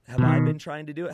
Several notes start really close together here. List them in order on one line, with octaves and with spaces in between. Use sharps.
B2 E3 D#3